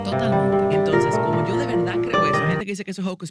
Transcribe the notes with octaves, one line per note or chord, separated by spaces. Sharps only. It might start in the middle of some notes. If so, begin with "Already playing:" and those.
Already playing: G2 A#3
C3
G3
C3
G3
A#2 A#4
A3
A#2
F3
A#2
A#2
G2 D5
D#3 D#5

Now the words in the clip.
totalmente. Entonces, como yo de verdad creo eso, hay gente que dice que eso es hocus